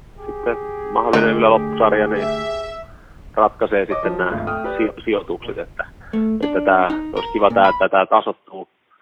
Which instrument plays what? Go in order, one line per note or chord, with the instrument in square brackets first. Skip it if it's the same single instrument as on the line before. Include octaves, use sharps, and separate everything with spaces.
[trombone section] G4 G#4
[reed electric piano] D3 A3 [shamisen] D#4
[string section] E5
[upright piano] C#5 D#5 D6 D#6
F3 F#3
G#1 D2 F4
A3 G5 D#6 F6
G4 B4 D5
[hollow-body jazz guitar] A3
D4
D#4
A#4
A#2
B5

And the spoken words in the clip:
sitten mahdollinen yläloppusarja niin ratkaisee sitten nämä sijoitukset, että, että tämä, olisi kiva tämä, että tämä tasottuu,